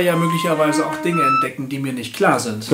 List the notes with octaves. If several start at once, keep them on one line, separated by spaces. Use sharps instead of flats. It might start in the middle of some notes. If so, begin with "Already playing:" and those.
C6
D#4
E6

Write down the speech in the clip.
ja möglicherweise auch Dinge entdecken, die mir nicht klar sind.